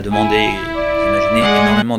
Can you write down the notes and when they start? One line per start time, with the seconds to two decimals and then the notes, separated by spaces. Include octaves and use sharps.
0.12 E4 G#5
0.77 D5
1.41 G#3 F#5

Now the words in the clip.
demandé, vous imaginez, énormément